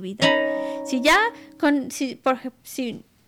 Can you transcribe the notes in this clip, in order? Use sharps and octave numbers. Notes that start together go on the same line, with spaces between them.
C#4 D#4 A#5 B5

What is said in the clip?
vida. Si ya, si